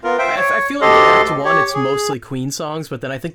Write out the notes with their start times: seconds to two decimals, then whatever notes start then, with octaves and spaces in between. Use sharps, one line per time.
0.04 B3 F4 A#4
0.19 C5 E5 G5
0.36 C#5
0.81 D2 G4 A4 D#5 C6
1.45 G4 C#5
1.74 G#4